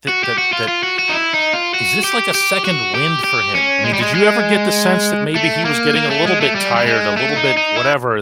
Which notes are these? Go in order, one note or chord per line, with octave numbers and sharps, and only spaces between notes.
F#4
G4
F#4
F4
F4
F#4
F#4
D#4
E4
D#4
F4
F#4
G4
G4
F#4
G4
G4
C#4
G#3
G3
G#3
G#3
A3
A#3
A#3
A3
G#3
A3
G3
G3
G#3
A3
D#4
D#4
E4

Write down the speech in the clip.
that that that is this like a second wind for him? I mean, did you ever get the sense that maybe he was getting a little bit tired, a little bit whatever